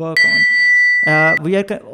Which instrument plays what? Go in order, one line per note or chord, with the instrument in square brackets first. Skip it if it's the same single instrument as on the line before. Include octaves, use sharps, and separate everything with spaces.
[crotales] B6